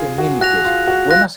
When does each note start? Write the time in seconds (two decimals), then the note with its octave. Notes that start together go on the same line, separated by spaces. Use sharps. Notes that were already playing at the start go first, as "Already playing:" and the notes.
Already playing: F4 G#4
0.18 F#4
0.41 F#4 F#6 A#6 F7
0.65 F4
0.87 F#4
1.10 F4 F#6 A#6